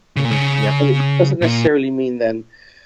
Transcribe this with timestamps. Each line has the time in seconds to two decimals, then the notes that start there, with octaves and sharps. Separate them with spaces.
0.17 C#3
0.25 A#2
0.31 C#3
1.42 A#2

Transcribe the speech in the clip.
hmm Yep. And it doesn't necessarily mean then